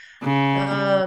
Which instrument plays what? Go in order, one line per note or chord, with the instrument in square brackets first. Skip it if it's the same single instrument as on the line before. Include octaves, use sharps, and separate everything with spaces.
[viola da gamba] C#3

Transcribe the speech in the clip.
а,